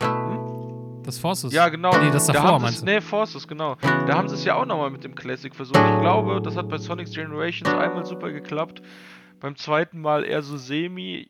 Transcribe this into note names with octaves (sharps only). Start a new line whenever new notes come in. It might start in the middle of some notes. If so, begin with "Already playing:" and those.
B2 A3 E4
E3 A3 D4 F#4
C#3 E3 B3 F#4
A2 F#3 A3 D4 G#4
F#3 B3 D4 F#4